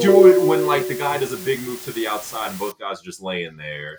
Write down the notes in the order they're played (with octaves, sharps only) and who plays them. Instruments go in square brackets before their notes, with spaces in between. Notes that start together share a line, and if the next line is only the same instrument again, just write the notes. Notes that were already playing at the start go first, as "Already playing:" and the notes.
[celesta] F#4 D5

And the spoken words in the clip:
they do it when like the guy does a big move to the outside and both guys are just laying there.